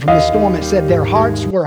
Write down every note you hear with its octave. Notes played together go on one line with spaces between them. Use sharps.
D#2 D#5 F5
D#2
G3
G#2
G#3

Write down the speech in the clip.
from the storm, it said their hearts were